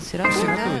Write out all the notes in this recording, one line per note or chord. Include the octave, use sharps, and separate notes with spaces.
G3 A#3 D#4 C5
G#4
A#4